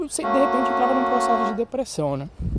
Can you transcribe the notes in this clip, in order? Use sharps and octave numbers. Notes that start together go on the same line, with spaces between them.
A3 A#3 C#4 F#4